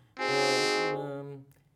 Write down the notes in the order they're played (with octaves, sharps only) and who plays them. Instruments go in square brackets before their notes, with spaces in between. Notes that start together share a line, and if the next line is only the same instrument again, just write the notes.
[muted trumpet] C4 [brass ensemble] D#4 F#4 G#4 [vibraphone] C5 G#5